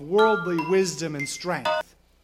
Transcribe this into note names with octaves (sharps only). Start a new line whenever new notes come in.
D6 F6
B5
C7
D#5 F5 A#5 C6 D#6 F#6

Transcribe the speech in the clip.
worldly wisdom and strength.